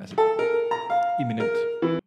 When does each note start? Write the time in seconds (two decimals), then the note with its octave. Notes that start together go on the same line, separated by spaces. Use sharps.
0.18 A4
0.39 A#4
0.71 A#5
0.90 F5
1.40 A#4
1.82 E3